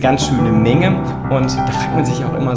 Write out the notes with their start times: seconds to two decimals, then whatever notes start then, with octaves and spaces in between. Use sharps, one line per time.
0.04 D2 G5
0.22 D2
0.39 E3
0.55 C3
0.73 C3
0.90 C3
1.07 C2
1.24 C2
1.41 C2
1.57 C2 G5
1.74 C2 A5
1.92 B2 G5
2.09 E3
2.26 E3